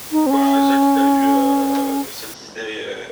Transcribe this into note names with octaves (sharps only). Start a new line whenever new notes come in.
D#4
C4
C#4